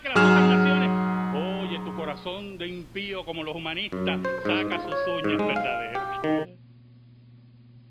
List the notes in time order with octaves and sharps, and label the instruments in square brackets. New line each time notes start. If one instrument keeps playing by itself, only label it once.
[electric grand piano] G#2 F#3 G#4 F6 E7
[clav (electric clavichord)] F#2
C5
G#2
F4
C#5
G#2
G#3
F5
G4
D#3